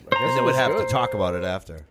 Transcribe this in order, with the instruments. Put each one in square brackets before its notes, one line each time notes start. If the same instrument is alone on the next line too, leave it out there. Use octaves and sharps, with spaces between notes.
[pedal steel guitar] C5 A#5